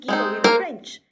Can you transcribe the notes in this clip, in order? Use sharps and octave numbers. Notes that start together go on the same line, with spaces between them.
G#3 C4 D#4
A#3 A#4